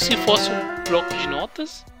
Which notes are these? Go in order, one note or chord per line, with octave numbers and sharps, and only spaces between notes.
F3
F#3 E4
F#3
G3 E4
F4
E4
F4
F#3
F#3